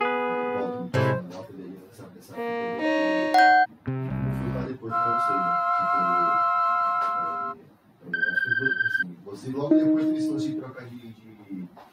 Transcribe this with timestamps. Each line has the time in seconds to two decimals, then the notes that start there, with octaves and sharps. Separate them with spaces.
0.01 B3 G#4 B4
0.94 A2 C3 E3 G#3 C5
2.35 A#3
2.81 D#4 C#5
3.34 F#5 G6
3.87 C3
4.10 C2
4.90 F5 C6 E6 F6
8.13 G6
9.71 D#4